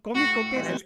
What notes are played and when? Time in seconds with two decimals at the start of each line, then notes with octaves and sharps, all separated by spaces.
0.14 A2 F#4
0.56 E3 G3 C4 D#4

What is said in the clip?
cómico que es. El,